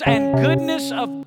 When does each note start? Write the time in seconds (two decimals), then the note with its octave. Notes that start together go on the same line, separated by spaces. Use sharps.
0.06 C#3 C#4
0.33 C3